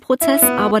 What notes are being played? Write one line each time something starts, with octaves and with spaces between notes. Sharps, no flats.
E4
B3